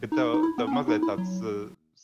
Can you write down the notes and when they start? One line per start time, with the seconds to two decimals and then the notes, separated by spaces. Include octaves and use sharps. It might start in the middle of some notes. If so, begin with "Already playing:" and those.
0.12 D#4
0.34 D#4
0.43 E4
0.58 B3
0.67 C#4
0.73 B3
0.88 D#4
1.03 E4
1.18 F#3